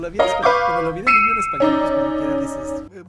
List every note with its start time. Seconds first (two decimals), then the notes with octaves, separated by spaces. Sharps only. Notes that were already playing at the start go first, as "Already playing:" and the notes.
0.19 A#4 C#5 D#5 F5 A#5
0.43 B4 F5 C#6 D6 G6
1.07 E6 C7 C#7 D#7 E7
1.60 C#4 D#4 D5